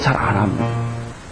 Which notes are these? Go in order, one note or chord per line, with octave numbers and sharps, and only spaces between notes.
A#2
A#2